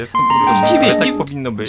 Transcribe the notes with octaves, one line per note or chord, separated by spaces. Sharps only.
A#3 C6
A#5
D4 G#4
G5
A#3 D#5
D4 G#4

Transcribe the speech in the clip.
jestem pod wrażeniem, dziwię, ale tak dziw, powinno być.